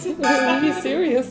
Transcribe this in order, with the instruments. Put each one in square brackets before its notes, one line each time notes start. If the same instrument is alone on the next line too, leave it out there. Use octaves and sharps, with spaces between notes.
[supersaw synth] F#5 A5 D#6 G#6 D7